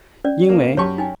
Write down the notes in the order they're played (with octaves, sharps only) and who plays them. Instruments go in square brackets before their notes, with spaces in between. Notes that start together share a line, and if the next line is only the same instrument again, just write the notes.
[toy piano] C#4 D5
[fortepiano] A#3
[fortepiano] F#2 G4 C#6 [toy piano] C#5 A5
[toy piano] D#4 G5 G#5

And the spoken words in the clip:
因为